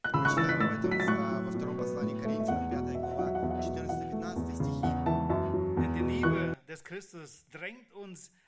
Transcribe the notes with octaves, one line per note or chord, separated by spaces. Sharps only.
F#6
C#3 B5 E6
C#6 F#6
E3 E6 A6
F#6 B6
A2 E6 A6
F#3
B6
A6
A2 C#6 F#6
F#3
B2
B3
A2
A3
E5
E2 F#5
B2
B2 E5
F#5
E5
F#3 F#5
E5
F#5
E2 E5
F#5
E5
B2
E3 F#5
A3
E2
C#3
E2 F#5
E3 E5 A5
F#2 E5 A5
F#3
E2
B2
E3 C#6 F#6